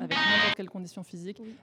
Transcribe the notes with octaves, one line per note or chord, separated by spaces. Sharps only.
C#4
D#4
G#3
A#3